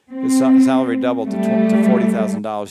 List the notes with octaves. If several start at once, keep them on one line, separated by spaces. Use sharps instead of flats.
C4
G3 A3